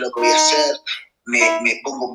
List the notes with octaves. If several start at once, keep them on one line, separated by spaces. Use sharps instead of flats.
D#4
E4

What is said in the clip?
lo que voy a hacer, me, me pongo